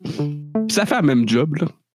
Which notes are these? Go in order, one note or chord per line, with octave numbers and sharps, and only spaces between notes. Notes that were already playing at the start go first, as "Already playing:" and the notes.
Already playing: F#3
D3
A3